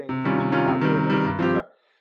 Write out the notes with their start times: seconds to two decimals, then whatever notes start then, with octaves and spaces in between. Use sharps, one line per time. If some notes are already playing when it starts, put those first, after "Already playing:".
0.09 C3
0.24 D#3 G3 C#4 F4
0.38 C3
0.52 D#3 G3 C#4 F4
0.68 C3
0.81 D#3 G3
0.96 C3
1.10 D#3 G3
1.24 G2
1.39 F3 C4 G4